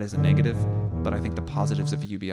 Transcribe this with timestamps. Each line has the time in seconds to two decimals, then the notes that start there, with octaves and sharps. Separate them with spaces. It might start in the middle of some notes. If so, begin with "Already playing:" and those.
0.12 F#1 D3
0.51 A#1 G#2
0.92 E2
1.51 D3